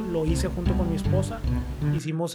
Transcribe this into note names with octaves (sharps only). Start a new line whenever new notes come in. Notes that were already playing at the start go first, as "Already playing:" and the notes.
Already playing: A3
C2 C3
C2 B2 G3
G1 G2 D3
C2 B2
D3